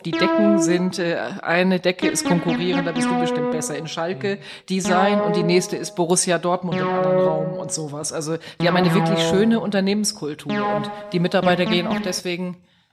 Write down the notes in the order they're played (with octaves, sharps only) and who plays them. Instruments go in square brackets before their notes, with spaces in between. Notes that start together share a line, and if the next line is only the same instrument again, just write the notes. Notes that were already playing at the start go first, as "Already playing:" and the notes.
[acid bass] E4
D#4
C#4
B3
C#4
B3
G#3
F#3
E3
F#3
E3
G#3
F#3
A3
G#3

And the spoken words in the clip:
Die Decken sind, äh, eine Decke ist konkurrierend, da bist du bestimmt besser in Schalke mhm. Design und die nächste ist Borussia Dortmund im anderen Raum und sowas. Also die haben eine wirklich schöne Unternehmenskultur und die Mitarbeiter gehen auch deswegen